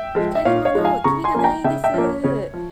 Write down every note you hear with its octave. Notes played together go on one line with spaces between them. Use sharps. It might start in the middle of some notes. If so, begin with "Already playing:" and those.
Already playing: E5 G5
F3 G#3
E5
A#2 C#5 F5
C#5 F5
F3 G#3
F5 G#5
C#3 A#5 C#6
G#5 C6
F3 A#3 G#5
G5 A#5
C#3 E5 G5
E5 G5
F3 A#3
C#5
C#3 C#5
F3